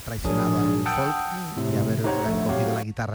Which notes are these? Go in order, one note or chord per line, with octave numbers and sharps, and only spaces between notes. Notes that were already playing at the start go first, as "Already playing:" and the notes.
A#1 F#3 D4 G#4 A#4 D#6
F#5 G5 A5 D#6 E6
A2 C3
D#4 G4 C5 C#5 F#5 A#5
A#1 A3
F#3 C4 G4 C#5 F5 F#5